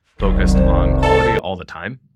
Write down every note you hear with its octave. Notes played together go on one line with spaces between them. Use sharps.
E1 C2 G2 D#3 F#3
C5
A4